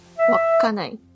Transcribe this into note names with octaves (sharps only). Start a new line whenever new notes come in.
E5